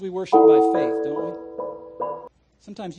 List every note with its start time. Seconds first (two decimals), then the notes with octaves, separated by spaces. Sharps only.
0.32 E4 A4 D5 F#5 B5
0.75 B4 D5 B5
1.16 B4 D5 B5
1.58 B4 D5 B5
2.00 B4 D5 B5